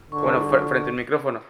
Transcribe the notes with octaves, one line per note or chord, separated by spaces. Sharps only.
D3 C#6